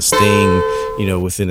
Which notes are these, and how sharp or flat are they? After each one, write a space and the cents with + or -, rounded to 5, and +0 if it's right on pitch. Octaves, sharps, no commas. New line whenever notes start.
A4 +0 C5 -40